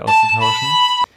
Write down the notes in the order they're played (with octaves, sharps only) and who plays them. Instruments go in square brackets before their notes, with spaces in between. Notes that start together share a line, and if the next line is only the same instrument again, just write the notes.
[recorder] A5
B5